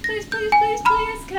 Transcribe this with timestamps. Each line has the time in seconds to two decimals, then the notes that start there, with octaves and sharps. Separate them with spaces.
0.04 A#6
0.32 G6
0.52 G#5
0.85 A#5 B5 F6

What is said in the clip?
please, please, please, please, can